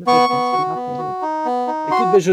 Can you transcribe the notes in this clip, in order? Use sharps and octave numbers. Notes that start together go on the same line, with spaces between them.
B3 C#6
B3
F#4
B3
F#4
D#4
B3
D#4
F#4 C6